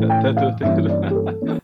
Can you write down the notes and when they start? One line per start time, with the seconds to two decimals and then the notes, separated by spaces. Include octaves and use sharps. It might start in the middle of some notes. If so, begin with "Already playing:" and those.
Already playing: A2 E3 A3 C#4
0.10 G5
0.37 F5
0.62 G2 E3 A#3 C#4 E5
0.89 D5
1.10 G4
1.15 A4
1.41 E3 A#3 C#4